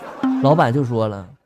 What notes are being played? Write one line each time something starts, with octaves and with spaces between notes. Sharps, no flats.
C4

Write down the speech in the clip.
老板就说了，